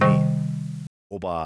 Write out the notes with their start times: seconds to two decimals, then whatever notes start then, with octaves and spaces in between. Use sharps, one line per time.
0.01 C3 D#3 G3 C5 C#6